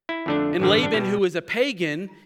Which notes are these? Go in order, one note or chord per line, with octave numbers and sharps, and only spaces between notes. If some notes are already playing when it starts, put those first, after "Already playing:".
E4
F2 D3 A3 D4
A1 G2 D3 G3
D4
B2 G3 E4